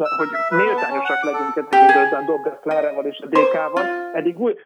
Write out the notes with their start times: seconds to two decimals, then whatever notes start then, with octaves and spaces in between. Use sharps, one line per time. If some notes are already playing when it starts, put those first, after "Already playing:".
0.05 E6
0.19 A#4
0.34 E5
0.51 B4
0.65 B3
0.78 A5
0.89 C#4
1.05 F#5
1.22 D6
1.34 A4
1.73 G4
1.89 G#4
2.71 D#5
3.35 C5
3.77 F4